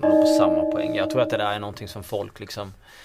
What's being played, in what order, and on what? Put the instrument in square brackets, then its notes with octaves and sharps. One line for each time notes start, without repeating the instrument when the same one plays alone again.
[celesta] D#4 E4 D5 D#5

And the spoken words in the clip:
De låg på samma poäng. Jag tror att det där är någonting som folk liksom